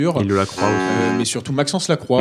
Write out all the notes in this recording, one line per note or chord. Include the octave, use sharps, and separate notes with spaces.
F#2